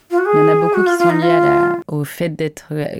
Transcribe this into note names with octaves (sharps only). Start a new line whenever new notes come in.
F4
F#4
G#4
F#4
F4
F4
D#4
F4